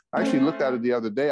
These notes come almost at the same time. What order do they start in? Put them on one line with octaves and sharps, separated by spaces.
A3 C#4 C4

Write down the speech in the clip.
I actually looked at it the other day.